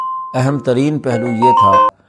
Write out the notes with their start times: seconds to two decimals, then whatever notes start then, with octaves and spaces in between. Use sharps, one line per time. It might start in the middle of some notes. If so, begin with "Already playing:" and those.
Already playing: C6
0.48 F4 A#4
1.10 D#4 C5 G5
1.26 G5
1.42 A#5
1.57 C6
1.72 D#4 C5 C6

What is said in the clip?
اہم ترین پہلو یہ تھا